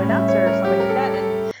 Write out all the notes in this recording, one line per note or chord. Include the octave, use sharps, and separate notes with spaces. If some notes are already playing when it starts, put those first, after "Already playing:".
Already playing: A2 G3 C#4
E5
C#5
A#4
G4
A#4
A4
A4